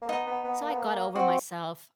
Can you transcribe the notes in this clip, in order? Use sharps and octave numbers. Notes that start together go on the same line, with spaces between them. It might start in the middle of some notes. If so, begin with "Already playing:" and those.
A#3
B3 D#4
B3
B3
A#3
B3
A#3
C4 F#4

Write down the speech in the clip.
So I got over myself.